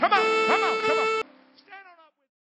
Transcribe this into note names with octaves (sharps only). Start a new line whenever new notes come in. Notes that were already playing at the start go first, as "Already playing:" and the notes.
A4
A4